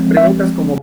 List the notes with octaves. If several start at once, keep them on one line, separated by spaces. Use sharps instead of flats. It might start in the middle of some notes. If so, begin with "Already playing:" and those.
Already playing: F3 G#3 C4
E5